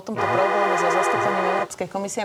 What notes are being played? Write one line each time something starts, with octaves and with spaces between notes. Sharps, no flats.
F4 G4 G#4 B4 D#5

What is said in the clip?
tomto uh-huh. probléme so zastúpením Európskej komisie